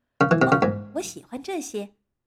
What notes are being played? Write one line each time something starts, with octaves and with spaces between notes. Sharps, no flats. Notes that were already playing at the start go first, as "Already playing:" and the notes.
C#3
E3
C3
C#3
G#2